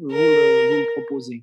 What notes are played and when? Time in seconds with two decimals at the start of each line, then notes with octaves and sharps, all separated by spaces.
0.11 A#4